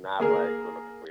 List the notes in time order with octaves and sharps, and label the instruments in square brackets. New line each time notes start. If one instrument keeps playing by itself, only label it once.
[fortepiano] A#3 G#4 A#4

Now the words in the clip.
narra e quello che poi